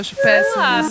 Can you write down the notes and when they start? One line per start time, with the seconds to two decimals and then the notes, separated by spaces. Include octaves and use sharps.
0.17 C#5
0.50 C5
0.69 D#4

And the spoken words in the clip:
Acho Sei péssimo lá, isso.